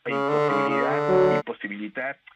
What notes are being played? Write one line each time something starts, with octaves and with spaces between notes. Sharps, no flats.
C#3
D3
C#3
C#3
D3
F#3